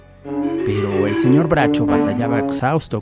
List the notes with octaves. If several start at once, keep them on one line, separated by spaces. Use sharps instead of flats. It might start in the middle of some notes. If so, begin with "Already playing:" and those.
C#3 D4
E4
F#4
G4
D3 F#4
E4
D3 F#4
D3 D4
D3 B3
A3
B3
C#3 C#4
C#4